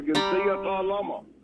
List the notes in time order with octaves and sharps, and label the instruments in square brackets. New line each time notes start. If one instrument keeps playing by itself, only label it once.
[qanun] G3 D5 A#5 B5